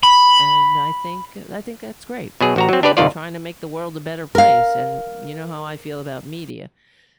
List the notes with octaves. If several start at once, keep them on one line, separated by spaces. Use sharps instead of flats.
B5
B2 F#3 G#4
A1 F#4 A#5
F#3 C4
D4 G4 B4 D5
G1 C2 D#3 F4 D5
A#4 F5